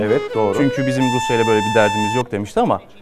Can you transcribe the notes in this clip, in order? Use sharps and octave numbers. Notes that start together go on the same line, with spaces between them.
G#4
B4
A4
B4
C#5
A5